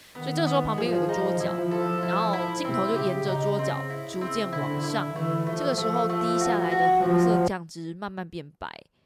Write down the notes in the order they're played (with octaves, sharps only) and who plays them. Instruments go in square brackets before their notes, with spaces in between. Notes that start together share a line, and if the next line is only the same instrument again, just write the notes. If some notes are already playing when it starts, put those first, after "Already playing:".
[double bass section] D#3 [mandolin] B3
[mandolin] B3
[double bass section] F3 [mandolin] G#4
[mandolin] D#4
[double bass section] F3 [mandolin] E4
[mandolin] A4
E4
E4
[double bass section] C3 [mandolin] C4
[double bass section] C#3 [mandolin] G4
[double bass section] C#3 [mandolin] D#4
[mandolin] C4
E4
C4
[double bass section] D3 [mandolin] E4
[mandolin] E4
[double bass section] E3 [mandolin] A3
[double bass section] F3 [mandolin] A3
[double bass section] F3 [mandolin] A3
[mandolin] A3
F#4
F#4
[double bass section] F3 [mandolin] F#4